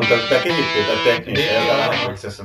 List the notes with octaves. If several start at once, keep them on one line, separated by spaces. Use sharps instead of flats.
G3
E3
D5 G#5
C#3 D4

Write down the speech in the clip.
Mutta tämä kehittyy tämä tekniikka Niin, niin, joka joo, lähetyksessä.